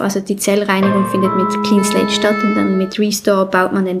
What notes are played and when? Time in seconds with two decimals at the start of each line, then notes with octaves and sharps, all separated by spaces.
0.82 A#2 A3 C5
1.24 G#3 E4
1.77 A4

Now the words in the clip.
Also die Zellreinigung findet mit Clean Slate statt und dann mit Restore baut man den